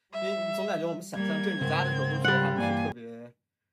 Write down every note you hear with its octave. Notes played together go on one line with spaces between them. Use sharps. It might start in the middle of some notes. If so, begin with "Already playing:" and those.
G3 E5
G3 A#3 G#6
G#2 C#3 C4 A#4
G3 F4 F#5
G2 E3 A#3 D5 F5 G#5